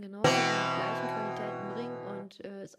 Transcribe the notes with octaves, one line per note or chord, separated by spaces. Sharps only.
B2 E3 C4